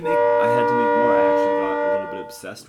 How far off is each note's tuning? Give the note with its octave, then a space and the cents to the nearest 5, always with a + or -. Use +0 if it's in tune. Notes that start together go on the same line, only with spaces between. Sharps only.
D4 +5 A#4 +45